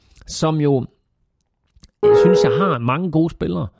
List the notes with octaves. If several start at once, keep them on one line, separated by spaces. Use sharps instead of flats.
G#4
A#4
B4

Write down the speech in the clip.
som jo synes, jeg har mange gode spillere.